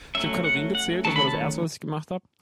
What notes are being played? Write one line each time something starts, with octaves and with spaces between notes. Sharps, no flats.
F#3 A3 C#4 E5
F#5
F#5
D#3 F#3 A3 C#4 A5
B5
A5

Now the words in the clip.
Ich habe Kalorien gezählt, das war das erste, was ich gemacht habe.